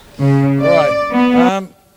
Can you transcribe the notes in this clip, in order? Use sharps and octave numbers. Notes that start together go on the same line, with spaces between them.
C#3
D5
B3